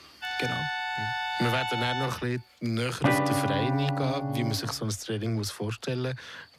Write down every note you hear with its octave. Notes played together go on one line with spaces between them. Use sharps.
F#5 A5
C#3 D4 G4 B4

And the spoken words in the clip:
Genau. Mhm. Wir werden dann noch ein bisschen näher auf den Verein eingehen, wie man sich so ein Training muss vorstellen muss.